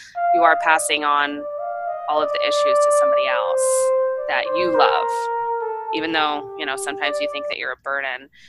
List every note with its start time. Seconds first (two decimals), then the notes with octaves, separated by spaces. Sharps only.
0.16 F5
0.45 D#5
0.73 D5
1.30 D5
1.59 F5
1.88 D#5
2.17 D5
3.31 C5
4.18 D5
4.46 C5
4.75 A#4
5.61 A4
5.89 A4
6.18 G4
7.03 D5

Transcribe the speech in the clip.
You are passing on all of the issues to somebody else that you love, even though you know sometimes you think that you're a burden.